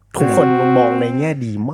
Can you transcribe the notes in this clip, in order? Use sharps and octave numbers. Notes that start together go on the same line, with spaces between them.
C4 F#4